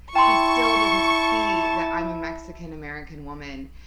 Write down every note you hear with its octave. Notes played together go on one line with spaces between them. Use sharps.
E4 G5 A5 C6 C#6